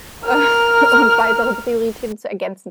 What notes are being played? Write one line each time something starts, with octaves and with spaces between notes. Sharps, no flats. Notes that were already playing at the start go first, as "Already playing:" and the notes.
A#4 F6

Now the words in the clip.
äh, und weitere Prioritäten zu ergänzen.